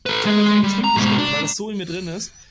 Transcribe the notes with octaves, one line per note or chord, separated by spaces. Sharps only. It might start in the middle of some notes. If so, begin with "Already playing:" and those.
A4 B4
G#3 G#4
G3
A#5
G#2 B2
D4